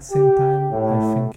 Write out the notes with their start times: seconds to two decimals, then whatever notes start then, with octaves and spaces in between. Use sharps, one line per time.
0.11 G4
0.70 A2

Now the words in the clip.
the same time, I think